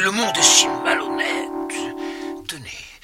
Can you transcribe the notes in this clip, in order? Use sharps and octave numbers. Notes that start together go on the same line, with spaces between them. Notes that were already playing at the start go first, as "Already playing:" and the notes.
E5 G5 A5
D4 E4 F#4 G5 A#5 C6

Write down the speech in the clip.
le monde est si malhonnête. Tenez,